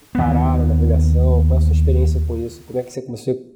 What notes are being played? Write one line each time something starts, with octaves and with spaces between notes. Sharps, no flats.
D#2 B3